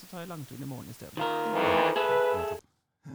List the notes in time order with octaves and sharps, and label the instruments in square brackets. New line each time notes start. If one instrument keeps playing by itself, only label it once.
[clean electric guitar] D#3 F4 A#4
[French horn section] F2 E3
[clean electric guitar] G#4 A4 E5 [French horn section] B4